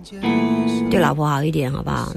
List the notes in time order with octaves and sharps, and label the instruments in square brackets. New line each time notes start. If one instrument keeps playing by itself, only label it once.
[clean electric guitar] A#2 E3 A3 B3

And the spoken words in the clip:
对老婆好一点，好不好？